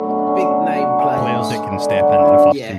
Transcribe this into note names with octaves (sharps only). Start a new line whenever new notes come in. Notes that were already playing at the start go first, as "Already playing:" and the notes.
Already playing: F#2 D3 F#3 A3 B3
B2
D4
A3 C#4
F#3
D4
F#3
F#4
F#3
A3 G#4
G#2
G#2 B4
G#2
D3
F#3
F#4
D3
E4
F#2